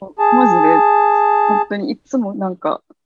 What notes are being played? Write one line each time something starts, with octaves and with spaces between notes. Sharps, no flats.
G#4 A5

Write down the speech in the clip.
マジで本当にいつもなんか